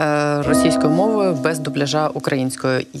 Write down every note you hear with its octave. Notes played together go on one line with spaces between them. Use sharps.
C4 E4 B4 D#5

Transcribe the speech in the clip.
російською мовою без дубляжа українською.